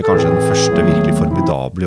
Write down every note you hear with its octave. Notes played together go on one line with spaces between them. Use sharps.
A4
A2 E3 C4 G#4
D#2 D#3 F#3 A3 C4
C3 E3 C4 D#4 E4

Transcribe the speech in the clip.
kanskje den første virkelig formidable